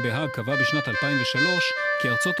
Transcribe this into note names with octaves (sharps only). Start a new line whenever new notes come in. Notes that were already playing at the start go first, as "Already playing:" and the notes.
Already playing: C5
D5
C5
C5
D5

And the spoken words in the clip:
בהאג קבע בשנת 2003 כי ארצות